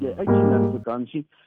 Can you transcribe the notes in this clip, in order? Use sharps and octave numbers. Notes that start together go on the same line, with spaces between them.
G#2 G3 A#3